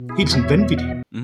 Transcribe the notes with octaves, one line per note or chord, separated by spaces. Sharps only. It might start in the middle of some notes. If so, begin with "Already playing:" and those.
Already playing: B2
E4 G#4
E2
C#5 E5
B2 C#5 E5
D#5 F#5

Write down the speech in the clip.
Helt sådan vanvittigt mm-hmm.